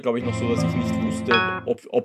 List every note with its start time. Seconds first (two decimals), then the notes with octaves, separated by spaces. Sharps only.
0.20 F2 A2 C4
0.58 E3 A3
1.31 F#3 G#5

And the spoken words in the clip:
glaube ich, noch so, dass ich nicht wusste, ob